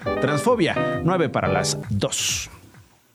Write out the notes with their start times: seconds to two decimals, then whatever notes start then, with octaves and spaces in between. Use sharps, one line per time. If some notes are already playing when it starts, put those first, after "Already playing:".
0.06 G#3 B3 D4 G4 D5
0.16 D#5
0.27 D5
0.76 C3 D#3 B3 D4 F4 D#5
1.45 D3 G#3 D4 G4 B4 D5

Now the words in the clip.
transfobia, nueve para las dos.